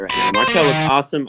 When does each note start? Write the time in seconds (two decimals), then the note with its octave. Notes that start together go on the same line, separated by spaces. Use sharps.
0.10 F#3 B5
0.34 C5
0.48 A#3
0.61 D#3